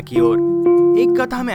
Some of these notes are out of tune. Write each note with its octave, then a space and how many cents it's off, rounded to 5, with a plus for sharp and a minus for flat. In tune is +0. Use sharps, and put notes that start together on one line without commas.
F4 -35
F4 -5